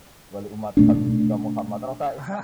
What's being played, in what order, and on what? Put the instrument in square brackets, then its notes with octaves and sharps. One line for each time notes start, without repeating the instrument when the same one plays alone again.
[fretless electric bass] B2 A3 D4